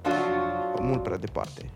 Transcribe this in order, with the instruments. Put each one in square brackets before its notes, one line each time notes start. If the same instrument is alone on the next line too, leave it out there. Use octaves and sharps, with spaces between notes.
[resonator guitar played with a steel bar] F3 F#3 D4 F4 F#4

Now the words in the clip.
mult prea departe.